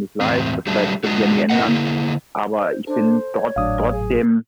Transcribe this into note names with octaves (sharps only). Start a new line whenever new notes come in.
E2 A2 C#3 C4
F#3 G3 A3 D4
G#3 D4 D#4 F4 F#4
C4 A#4 B4 D#5 F#5
D3 A#3 E4
C5
D4 A4 C5
C#5
G#1 A2 F#3 D4 F5 D#6
G#4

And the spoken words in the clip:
nicht leicht, das bleibt, das wird sich ja nie ändern. Aber ich bin trotz, trotzdem